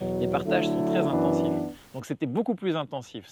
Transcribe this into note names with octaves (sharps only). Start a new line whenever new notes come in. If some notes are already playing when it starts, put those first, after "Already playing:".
Already playing: E2 B2 F#3
D3 F#3 A3 E4
F#2 E3 B3 D4